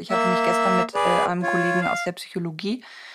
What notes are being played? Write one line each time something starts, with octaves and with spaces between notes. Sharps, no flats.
A#3 E5 E6
G#4 B4 D5
F4 C#5
F5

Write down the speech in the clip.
ich hatte mich gestern mit äh, einem Kollegen aus der Psychologie